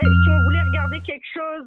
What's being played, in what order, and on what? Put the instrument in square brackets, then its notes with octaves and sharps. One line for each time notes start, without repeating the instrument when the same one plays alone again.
[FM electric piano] F2 F6